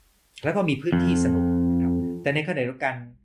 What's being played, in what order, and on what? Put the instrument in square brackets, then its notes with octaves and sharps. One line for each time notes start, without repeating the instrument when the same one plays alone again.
[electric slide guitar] F2